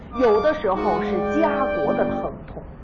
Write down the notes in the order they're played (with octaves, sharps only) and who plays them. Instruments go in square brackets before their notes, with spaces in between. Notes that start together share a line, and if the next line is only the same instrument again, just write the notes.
[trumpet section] D#4 F5 D6
[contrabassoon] G#2 [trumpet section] B3 F4 F#4
[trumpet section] D5 G5
[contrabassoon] G1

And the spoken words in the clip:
有的时候是家国的疼痛，